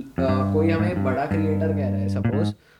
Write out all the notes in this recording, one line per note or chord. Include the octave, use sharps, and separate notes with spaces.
F2
G2
G#2
F2
G2
G2
A#2
G#2